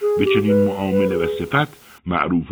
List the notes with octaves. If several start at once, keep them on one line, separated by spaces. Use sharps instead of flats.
G#4
G4
B4
B4
G4
G#4